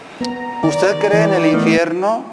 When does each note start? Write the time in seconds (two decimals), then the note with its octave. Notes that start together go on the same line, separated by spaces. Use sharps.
0.21 B3 A#5
0.64 D#3 D5
1.13 E3 G5
1.53 D#3 A3 B3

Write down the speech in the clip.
¿usted cree en el infierno?